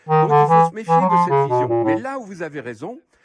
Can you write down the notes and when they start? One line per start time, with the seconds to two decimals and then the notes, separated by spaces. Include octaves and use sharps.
0.09 D#3
0.29 D3
0.49 E3
0.89 E3
1.01 F#3
1.09 F3
1.29 C#3
1.49 B2
1.69 A#2
1.84 A2